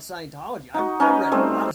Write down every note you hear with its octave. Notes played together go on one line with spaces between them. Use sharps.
D#4 F#4
C#4 D#4 B4
G3 A3 C4